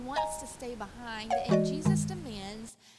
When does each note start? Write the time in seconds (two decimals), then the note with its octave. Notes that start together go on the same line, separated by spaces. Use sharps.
0.16 D#5 G#5 A#5
1.30 C#5 F5 F#5
1.49 E3 G#3 F#4 D5 D#5
1.85 G2 D#3 G#3